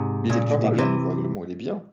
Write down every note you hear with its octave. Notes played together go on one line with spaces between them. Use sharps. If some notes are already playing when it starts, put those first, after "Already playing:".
Already playing: G#2 C3
A#2 C#3
C3 E3